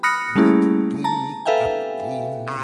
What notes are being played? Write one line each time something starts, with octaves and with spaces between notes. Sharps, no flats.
B5 D#6 F6 F#6 A#6 C#7
G3 A3 A#3 C#4 E4 G#4
A5 A#5
A4 B4 E5 F5 G5 G#5